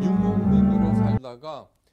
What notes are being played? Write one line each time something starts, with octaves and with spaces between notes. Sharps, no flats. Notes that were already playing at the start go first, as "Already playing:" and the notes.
Already playing: F#3 G#3
G#1 G2
F1 D#2 C#3 G3 A3
B1 A2